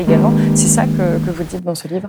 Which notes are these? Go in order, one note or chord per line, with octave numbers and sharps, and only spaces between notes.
D#3 G#3 A#3 D4 G4 B4